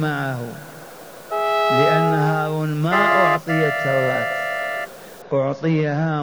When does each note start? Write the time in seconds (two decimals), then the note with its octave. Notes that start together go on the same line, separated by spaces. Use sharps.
1.32 G#4 E5
2.91 F4 G#4 D5 E5 F5
3.49 D5 E5 F5